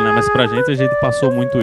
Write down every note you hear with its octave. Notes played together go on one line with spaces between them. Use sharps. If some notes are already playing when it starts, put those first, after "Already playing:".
Already playing: G#4
A4
G#4
B4
D5
C5
C#5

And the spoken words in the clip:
né? Mas pra gente a gente passou muito